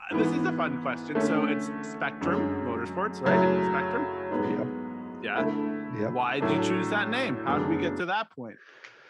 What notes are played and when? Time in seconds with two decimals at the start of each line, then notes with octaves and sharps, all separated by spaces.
0.11 G#2 E3 B3
1.15 D3 A3 C#4
2.21 F#2 D3 G#3 C#4
3.25 C#3 F#3 A3 E4
4.31 G#2 G#3 B3
5.36 D3 A3 E4
6.41 A2 F#3 A3 D4
7.46 F#2 C#3 G#3 B3 D4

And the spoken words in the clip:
this is a fun question. So it's Spectrum Motorsports, right? Spectrum. yep. Yeah. Yep. Why did you choose that name? How did we get to that point?